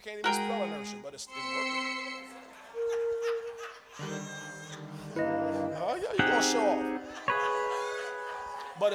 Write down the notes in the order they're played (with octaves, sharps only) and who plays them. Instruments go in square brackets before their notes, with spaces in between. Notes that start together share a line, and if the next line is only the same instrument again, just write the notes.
[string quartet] G#3 G#4 [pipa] F#4 A#4 G5
[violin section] C4 C6 E6 B6 C#7
[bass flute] A#4
[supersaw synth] D3 D#3 G3
[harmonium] G2 A#3 [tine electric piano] E4 [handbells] B4 D#5
[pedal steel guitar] C4 D#4 G4 G#4 F#5
G#4 B4 C#5